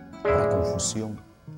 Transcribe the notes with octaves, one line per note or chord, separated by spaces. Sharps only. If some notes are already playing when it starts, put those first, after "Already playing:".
F2 A2 D3 G#3 E4 G#4 D5